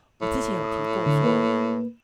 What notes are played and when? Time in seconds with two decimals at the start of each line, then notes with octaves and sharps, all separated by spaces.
0.22 A2
0.64 D#6
1.06 D3
1.24 A#3 B4